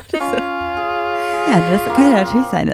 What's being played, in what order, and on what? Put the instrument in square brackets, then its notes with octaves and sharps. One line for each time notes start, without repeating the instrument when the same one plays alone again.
[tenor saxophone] D#4
[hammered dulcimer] C#4 [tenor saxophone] F4
[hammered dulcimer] G#4
G#4
A#3
C4
A#3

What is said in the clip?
So. Ja, das kann ja natürlich sein.